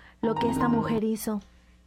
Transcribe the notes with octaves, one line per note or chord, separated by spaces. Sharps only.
D#3 A#5
A#5
F2
A#5
D#3 C6
D#3